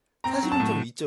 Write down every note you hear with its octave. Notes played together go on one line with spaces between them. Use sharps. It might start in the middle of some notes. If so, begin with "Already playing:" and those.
C4 A#5
F#3
A5
A2